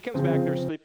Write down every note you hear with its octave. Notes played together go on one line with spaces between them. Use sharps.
C#3 F3 C4